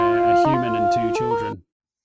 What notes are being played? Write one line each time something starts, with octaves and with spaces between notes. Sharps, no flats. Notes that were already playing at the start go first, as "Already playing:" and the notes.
Already playing: F4
D#4
F4
A4
A#4